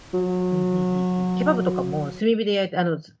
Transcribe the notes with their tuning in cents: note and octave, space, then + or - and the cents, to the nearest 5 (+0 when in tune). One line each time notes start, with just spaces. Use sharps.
F#3 -25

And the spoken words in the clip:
うんうんうんうんケバブとかも炭火で焼いて、あの、